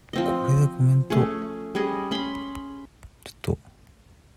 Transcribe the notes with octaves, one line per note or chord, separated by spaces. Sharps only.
F3 C4 D#5
A3 C#4 G#4
G3 C#4 G#4 D#5
C#4 B5 C6